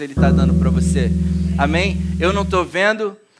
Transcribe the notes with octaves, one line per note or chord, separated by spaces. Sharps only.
D#2 E3 F#3